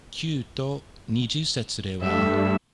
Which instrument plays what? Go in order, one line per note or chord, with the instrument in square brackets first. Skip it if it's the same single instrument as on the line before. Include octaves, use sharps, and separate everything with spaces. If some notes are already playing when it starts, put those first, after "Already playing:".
[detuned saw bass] G2 [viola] A3 E5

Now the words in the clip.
と20節では